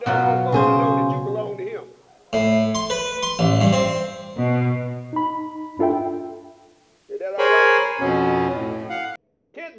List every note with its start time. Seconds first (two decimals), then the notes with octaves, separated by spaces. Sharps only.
0.06 B2 F#3 F4
0.52 C#3 G#4 C5
2.33 A2
2.75 C6
2.90 B4
3.23 C6
3.39 A1
3.61 G2
3.73 C4
4.36 B2
5.13 D#4 B5
5.79 D4 F4 A4 E5 G5
7.38 G#4 A#4 C5 C#5 G#5 B5
8.00 F2 B2 B3 C#4
8.53 A2
8.90 F5 F#5